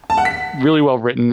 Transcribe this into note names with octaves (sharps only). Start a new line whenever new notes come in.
A5
F#5
B6